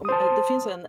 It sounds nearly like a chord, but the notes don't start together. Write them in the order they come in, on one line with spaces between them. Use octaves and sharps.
D#6 C5 A5